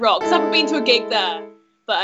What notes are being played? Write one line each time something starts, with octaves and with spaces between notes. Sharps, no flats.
G#3 E4 A4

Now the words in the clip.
Rocks. I haven't been to a gig there, but